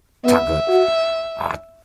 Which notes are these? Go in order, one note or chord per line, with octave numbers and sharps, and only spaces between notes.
B3 E5
F#4